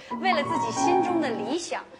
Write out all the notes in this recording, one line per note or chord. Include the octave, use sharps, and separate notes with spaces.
A#3 B5
C#6
A#2
B5
A#5
C#4 G5
G#5
G5
E4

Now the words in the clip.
为了自己心中的理想，